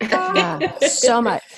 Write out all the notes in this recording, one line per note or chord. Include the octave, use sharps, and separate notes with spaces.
F#4
G4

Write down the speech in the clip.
Yeah. so much.